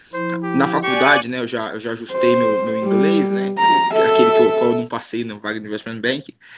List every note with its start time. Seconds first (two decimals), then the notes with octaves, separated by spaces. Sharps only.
0.13 F3 E4 C5
0.43 G4
0.82 G4 D5 G#5 C#6 F#6
2.12 C5
2.85 G3
3.59 A#5
3.94 A4 E5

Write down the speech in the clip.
na faculdade, né, eu já, eu já ajustei meu, meu inglês, né, que, aquele que eu, qual eu não passei no Wagner Investment Bank,